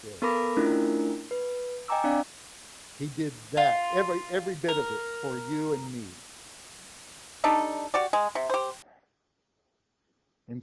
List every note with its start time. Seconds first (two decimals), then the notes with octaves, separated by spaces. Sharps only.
0.22 B3 A4 A#4 B5 D6 A#6
0.57 A3 C#4 D4 E4 F4 A#4
1.31 B4
1.88 D#5 G5 G#5 A#5 D6 E6
2.04 C4 D4 D5 F5
3.57 F4
4.68 A#4
7.44 G3 D4 D#4 A4
7.94 F#4 G4 D5
8.13 G#3
8.35 C3
8.50 G4 C5